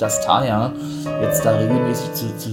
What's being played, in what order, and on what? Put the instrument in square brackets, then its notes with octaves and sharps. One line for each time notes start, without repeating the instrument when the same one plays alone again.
[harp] F#3 [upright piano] C#5 D#5
[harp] D4
F#3
D#3
[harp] G#3 [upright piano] C#5 D#5
[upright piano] C5 D5
[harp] E3
[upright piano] C#5 D#5
[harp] D3
[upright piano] A4 B4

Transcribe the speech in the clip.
dass Taya jetzt da regelmäßig zu, zu